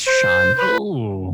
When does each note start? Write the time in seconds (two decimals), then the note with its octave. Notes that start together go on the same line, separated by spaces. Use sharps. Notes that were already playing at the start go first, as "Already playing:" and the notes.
0.06 C5
0.57 B4